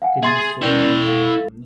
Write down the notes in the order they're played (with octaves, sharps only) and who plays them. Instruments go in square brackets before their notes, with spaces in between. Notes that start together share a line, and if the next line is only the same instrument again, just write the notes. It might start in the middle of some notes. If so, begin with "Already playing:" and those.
[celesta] F5 F#5 G#5
[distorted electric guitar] G#4 [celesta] E5 C6 A6
[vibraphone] C#4 A#4 D5 [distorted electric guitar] E4 G5
[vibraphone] A4 F5